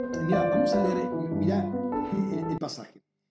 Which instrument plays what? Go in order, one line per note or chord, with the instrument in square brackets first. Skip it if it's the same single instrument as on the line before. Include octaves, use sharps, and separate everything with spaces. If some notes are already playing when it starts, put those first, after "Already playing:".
Already playing: [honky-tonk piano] B3 [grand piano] C5
[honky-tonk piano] E3 [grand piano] C5
[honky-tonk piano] F4 [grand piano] D5
[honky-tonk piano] D4 [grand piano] D5
[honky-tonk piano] F4 [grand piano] B4
[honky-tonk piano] B3
E3
G2
F4
B3
[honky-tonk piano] D4 [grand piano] A4
[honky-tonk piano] G3
E3
[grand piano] A4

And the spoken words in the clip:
Mira, vamos a leer, mira eh, el pasaje.